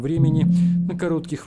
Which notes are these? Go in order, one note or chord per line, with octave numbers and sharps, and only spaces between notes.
C#3
C4
G#3
F#3
F3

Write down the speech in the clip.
времени на коротких